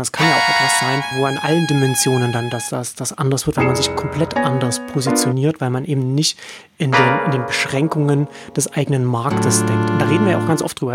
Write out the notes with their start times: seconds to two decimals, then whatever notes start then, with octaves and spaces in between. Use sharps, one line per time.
0.17 F5 F#5 G#5 A#5 B5 C#6
0.99 G#5
3.58 F1 C2 G#4 C7 C#7 E7
4.36 B3 C#5 G#5 A#6
5.06 B3 D4 F4 A#4
6.93 C#3 A#3 B4 D5 A#5
9.30 A2 F#3 D4 F4